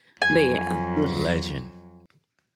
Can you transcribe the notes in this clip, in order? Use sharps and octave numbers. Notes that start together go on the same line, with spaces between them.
F2 F#3 G#5